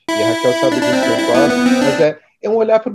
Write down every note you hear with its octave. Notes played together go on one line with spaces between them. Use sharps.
E4
D4
D4
C4
E4
E4
B3
B3
C4
D4